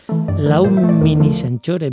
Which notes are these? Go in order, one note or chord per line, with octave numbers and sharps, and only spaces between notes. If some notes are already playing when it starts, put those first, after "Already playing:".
E3 A3
G2 D5
E3 A3 A#4
A#2 C5
E5
A3
D5
E2 A#4
D3 F3 A3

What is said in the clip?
Lau mini sentsore